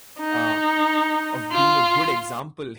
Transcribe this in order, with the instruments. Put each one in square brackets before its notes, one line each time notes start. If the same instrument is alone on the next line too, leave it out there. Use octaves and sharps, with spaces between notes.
[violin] D#4
F4